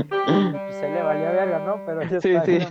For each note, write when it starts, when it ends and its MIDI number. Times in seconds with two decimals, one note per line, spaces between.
0.12 0.45 67
0.54 2.00 55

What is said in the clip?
y pues se le valía verga, ¿no? Pero yo Sí, estaba bien sí.